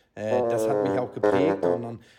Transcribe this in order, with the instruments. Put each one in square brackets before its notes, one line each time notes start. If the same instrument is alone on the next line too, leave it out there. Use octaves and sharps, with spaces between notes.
[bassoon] B2
A#2
A2
G#2
G2
G#2
G2
F#2
G2
F2